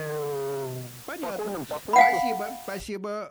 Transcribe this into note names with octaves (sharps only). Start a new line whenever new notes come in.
F5 F#5 G#5 B5